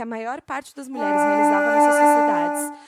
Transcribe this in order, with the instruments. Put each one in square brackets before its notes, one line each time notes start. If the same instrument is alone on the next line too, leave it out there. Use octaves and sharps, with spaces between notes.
[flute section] D4 G#5